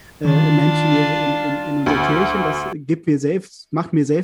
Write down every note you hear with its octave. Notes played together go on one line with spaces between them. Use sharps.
D#3 D4 F4
D2